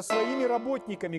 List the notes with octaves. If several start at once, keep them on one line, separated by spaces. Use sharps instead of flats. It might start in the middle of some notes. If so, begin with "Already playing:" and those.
G3 F4 A4 E5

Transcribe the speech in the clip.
своими работниками,